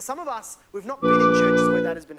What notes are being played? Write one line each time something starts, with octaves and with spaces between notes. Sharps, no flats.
A#1 B4 D6